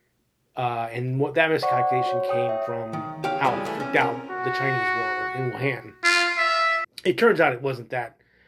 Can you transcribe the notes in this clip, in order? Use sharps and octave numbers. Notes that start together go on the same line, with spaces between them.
C5 D5 F#5 C#6
F#4 C#5
C#5 G5 D#6
E5
D#3
G4 C#5 F5
G2 F3 G3 G#3
E3 A3
C#4
C3 C#4 A#4
F#4
F4
E5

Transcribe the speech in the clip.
Uh, and what that miscalculation came from how freaked out the Chinese were in Wuhan. It turns out it wasn't that.